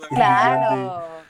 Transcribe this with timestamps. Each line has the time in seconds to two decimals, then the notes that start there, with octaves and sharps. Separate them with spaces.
0.10 A5
0.16 F#5 G5
0.41 E5
0.52 A5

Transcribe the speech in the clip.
de Un Avril". millón de- Claro.